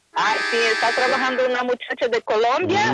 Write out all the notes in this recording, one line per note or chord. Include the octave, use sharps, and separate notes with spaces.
D#4 E4 G4 G#4 A5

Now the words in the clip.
Ay, sí, está trabajando una muchacha de Colombia.